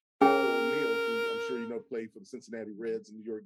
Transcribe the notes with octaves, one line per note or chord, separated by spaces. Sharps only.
C#4 G#4 A#4 G5